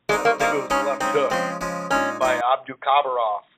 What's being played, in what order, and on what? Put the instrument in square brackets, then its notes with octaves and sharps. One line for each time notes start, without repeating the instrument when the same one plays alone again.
[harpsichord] G3 [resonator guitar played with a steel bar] G#3
[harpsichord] C4 D#4
[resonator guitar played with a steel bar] A#3
[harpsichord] G3 C4 D#4 [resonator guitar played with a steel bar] A#3
[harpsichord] C#3 G#3 D#4 [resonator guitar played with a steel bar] C#4
[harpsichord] C#3 G#3 D#4 [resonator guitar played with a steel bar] C4
[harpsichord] C#3 F3 G#3 [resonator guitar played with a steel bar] C4
[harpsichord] C#3 F3 G#3
[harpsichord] A#2 G#3 D#4 [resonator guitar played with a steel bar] C#4
[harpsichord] A#2 G#3 D#4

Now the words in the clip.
I believe it was a left hook by Abdukabarov.